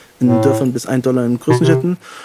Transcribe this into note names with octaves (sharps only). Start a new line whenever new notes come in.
A2
B2
C3